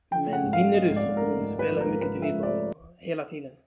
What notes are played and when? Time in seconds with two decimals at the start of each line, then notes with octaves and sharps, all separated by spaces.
0.11 F3 G5
0.27 A3
0.33 F#5
0.43 G#2
0.53 F5
0.59 A3
0.74 F3 D#5
0.90 G#2
0.96 D5
1.06 G#2
1.17 A#4
1.22 A3
1.37 G#2
1.54 G#2
1.59 B4
1.70 F3
1.80 A#4
1.85 G#2
2.01 G#2 B4
2.18 F3 E5
2.33 G#2
2.43 D5
2.49 A3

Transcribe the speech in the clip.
Men vinner du så får du spela hur mycket du vill och hela tiden.